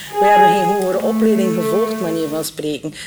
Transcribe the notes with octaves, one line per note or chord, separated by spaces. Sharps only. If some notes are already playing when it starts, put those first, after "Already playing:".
G#4
A3